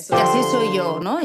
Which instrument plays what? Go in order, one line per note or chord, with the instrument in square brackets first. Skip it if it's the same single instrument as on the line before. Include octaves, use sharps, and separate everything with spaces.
[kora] D3 F3 C5 [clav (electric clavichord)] G4 [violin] C6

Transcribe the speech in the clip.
eso. Y así soy yo, ¿no?